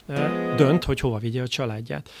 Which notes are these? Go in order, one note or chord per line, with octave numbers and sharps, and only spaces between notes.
F3 G#3 B3 D#5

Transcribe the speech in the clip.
dönt, hogy hova vigye a családját.